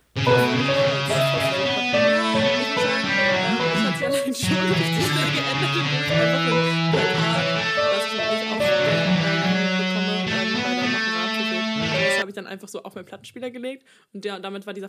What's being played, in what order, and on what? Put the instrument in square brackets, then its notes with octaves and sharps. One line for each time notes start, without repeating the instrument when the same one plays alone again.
[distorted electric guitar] C#3
[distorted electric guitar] B2 [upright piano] B4
[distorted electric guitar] C#3
[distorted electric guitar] D3 [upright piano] C#5
[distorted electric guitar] C#3
[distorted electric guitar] C#3 [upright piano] E5
[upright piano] E5
[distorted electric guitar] C#3
[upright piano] C#5
[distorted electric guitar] B3
[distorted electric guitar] A3 [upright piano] D5
[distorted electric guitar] A3 [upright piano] C#5
[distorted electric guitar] B3
A3
[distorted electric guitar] A3 [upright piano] B4
[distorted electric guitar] G3
[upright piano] C#5
[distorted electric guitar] E3
F#3
[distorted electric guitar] E3 [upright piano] B4
[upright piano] C#5
[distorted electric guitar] F#3
E3
D3
C#3
C#3
D3
[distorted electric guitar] E3 [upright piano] D5
[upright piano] B4
[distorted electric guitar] F#3 [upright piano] A4
[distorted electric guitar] E3
[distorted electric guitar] E3 [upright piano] C#5
[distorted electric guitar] A3
[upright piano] D5
E5
[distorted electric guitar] F#3 [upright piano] D5
[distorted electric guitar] D3
E3
F#3
E3
F#3
A3
B3
A3
A3
[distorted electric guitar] G3 [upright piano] C#5